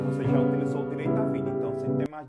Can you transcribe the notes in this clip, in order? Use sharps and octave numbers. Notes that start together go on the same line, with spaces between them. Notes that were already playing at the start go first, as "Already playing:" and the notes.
Already playing: C#3 G3 B3
C#3 G3 B3
C#3 G3 B3 E4
G4
C#3 G3 B3